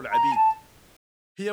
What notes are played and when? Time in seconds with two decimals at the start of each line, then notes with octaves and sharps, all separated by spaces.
0.12 A#5
0.32 G#5
0.35 A5